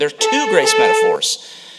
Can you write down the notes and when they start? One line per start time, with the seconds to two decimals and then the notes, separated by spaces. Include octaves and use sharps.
0.21 A4
0.65 A4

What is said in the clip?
There are two grace metaphors.